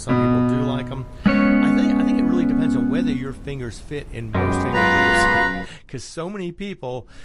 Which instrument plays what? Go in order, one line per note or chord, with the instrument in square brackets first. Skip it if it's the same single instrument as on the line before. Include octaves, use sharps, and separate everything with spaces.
[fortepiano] B2
[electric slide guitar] G#3 B3 C#4 C#5
[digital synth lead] F#2 [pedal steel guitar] G#3 B3 G4
[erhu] F4 [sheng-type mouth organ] B4 A#5